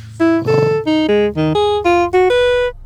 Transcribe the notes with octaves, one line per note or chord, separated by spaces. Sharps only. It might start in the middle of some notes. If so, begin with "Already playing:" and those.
E4
A4
D#4
G#3
D#3
G#4
F4
F#4
B4